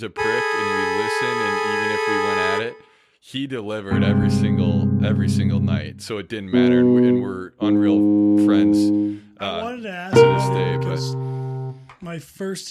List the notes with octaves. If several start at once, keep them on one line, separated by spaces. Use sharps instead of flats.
G#4 A4 G#5 B5 D#6
G2 C3 G#3
B2
G#2
C3 A#4